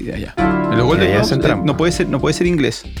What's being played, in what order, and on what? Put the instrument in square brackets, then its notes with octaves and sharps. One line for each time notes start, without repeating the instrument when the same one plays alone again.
[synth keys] D3 F#3 E4 F4